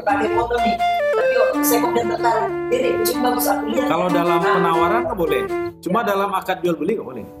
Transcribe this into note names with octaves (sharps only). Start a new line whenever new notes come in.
D4
F4
F5
F5
D5
A4
C5
D4
F4
F4
F4
A4
G4
F4
F4
D4
F4
D4
D4
F4
G4
F4
G4
F4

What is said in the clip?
pakai foto nih. Tapi oh, saya kemudian tertarik, diri kucing bagus aku lihat. kalau dalam Ah, penawaran nggak boleh cuma dalam akad jual beli nggak boleh